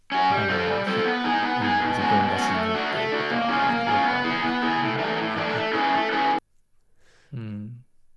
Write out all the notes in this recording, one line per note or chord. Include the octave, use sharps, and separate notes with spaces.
C#4 F#4
G3
C4 F4 A4 C5
G3
C4 F4 A4 C5
B3
D#4 G#4
B3
D#4 G#4
B2
G#3 C#4 F#4
B2
G#3 C#4 F#4
A3
D4 F#4
A3
D4 F#4
A#3
C#4 F4 G#4
A#3
C#4 F4 G#4
B3
E4 G#4
B3
E4 G#4
A2
E3 A3 D4
A2
E3 A3 D4
A3
C#4 E4 G#4 B4
A3
C#4 E4 G#4 B4